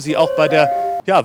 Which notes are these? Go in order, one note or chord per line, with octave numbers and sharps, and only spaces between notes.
C5
C#5
D#5
C#4 F5
G4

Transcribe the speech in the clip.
sie auch bei der ja,